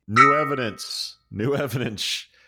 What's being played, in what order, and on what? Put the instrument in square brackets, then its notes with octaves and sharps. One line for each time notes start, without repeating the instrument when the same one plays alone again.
[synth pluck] D#6 E6 A#6 B6 C#7